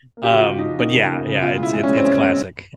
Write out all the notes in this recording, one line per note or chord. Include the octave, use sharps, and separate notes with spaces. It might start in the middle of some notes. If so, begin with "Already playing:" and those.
A#3
G4
C#3 F#4
F4
C#3
D#4
F3
A#3 D#4
C#3
A#3
C#3
B2 F4
G#3
E4
G#3
C#4
G#3
C4
G#3 C#4
G#3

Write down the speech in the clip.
Um, but yeah, yeah, it's it's it's classic.